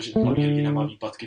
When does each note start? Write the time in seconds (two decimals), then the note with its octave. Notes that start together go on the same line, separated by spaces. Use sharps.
0.16 A3
0.23 B2
0.30 C#3
0.37 D3